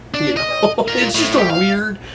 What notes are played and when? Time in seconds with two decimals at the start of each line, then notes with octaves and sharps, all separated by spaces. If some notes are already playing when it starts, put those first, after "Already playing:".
0.14 D4
0.37 D#5
0.88 F4 A#4
1.15 A2
1.38 G4
1.50 F5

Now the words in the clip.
You know, it's just a weird.